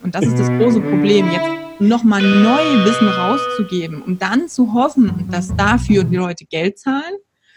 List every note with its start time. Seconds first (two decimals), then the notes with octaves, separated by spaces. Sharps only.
0.24 B2
0.81 D3
1.19 E4
2.21 B4 D#5
5.08 G2 F#3 G#3
5.29 F#3
5.49 E2 A2 A3
5.70 B1
5.89 C3 D#3 E3 G3
6.01 B2 E3 F3 G#3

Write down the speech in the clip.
Und das ist das große Problem, jetzt nochmal neu Wissen rauszugeben, um dann zu hoffen, dass dafür die Leute Geld zahlen